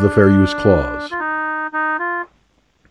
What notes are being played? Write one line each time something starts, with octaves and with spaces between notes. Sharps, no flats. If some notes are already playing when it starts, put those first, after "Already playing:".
Already playing: D4
F4
D#4
D#4
F4